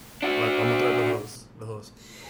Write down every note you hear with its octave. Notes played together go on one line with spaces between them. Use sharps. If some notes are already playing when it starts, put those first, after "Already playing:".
D4 F#4